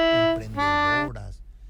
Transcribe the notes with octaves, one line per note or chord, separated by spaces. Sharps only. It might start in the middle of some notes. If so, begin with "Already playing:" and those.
Already playing: E4
D4